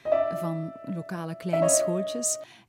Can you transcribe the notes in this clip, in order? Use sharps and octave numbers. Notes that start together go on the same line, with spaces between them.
D#5
D5 E5
E5
C#5 D#5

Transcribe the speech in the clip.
van lokale kleine schooltjes.